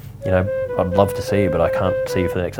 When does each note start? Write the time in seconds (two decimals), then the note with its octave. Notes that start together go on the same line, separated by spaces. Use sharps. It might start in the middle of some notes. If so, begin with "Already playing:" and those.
0.22 C#5
0.44 C5
0.67 B4
0.90 C5
0.95 B4
1.25 C5
1.60 C5
1.83 C5
2.07 B4